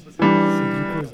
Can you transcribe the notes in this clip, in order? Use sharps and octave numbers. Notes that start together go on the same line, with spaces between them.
E3 G3 D4